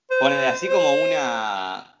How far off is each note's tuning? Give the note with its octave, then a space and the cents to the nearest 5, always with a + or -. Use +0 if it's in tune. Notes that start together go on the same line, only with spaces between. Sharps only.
C5 -30
C5 +25